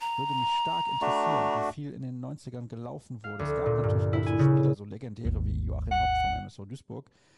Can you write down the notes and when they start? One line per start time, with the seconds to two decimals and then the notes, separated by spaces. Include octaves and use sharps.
0.01 A#5
1.01 A3 D4 F#4
3.24 F5
3.39 D2
3.66 A#2
3.84 G2
4.13 E4
4.26 G#5
4.39 C#3
5.25 G#1 D#2
5.91 F#5